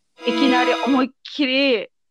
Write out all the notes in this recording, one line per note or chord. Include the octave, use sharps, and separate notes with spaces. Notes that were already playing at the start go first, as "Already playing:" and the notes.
E4 B4 F5 D#6